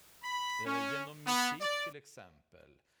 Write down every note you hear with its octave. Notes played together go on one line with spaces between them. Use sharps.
B5
C#4
B3
D5